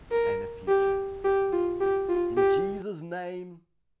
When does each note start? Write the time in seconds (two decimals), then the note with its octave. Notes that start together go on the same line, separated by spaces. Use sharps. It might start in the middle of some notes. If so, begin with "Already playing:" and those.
0.12 A#4
0.68 G4
1.25 G4
1.53 F4
1.81 G4
2.09 F4
2.37 G4